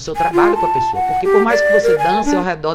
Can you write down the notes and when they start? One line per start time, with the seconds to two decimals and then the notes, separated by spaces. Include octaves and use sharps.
0.16 G#5
0.33 F4
0.55 A5
0.95 F#5
1.24 G4
1.50 D5
1.83 A#4
1.99 G#5
2.25 D4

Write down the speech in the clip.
seu trabalho com a pessoa. Porque por mais que você dance ao redor